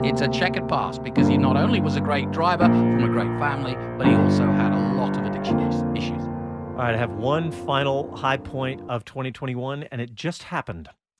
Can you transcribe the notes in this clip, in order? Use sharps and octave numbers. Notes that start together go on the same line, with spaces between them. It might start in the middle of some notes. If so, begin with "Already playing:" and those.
Already playing: D2 C3 A#3 G4
G1 G2 D3 A#3
A#1 A#2 A#3
G1 G2 D3
F2 D3 A#3 F4